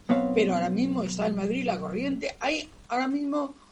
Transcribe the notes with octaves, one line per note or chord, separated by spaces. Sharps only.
B1 B3 C4 C#5 F5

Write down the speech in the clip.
pero ahora mismo está en Madrid la corriente. Hay ahora mismo